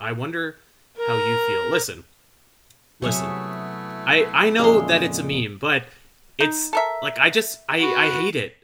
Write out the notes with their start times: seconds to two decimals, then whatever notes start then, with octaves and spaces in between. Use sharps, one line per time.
0.97 A#4 A#5
3.02 C3 F#3 A3 B3 E4 G#4 C#5 E5
4.59 F2 A#2 C#3 G#3 C6
6.40 D#4
6.73 A4 A#4 E5
7.80 F#4 B4